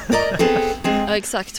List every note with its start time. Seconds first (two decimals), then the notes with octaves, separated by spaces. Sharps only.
0.12 A#4 D5 D#5 A#5
0.39 B3 C4 G#4 A4
0.84 G#3 C4 G#4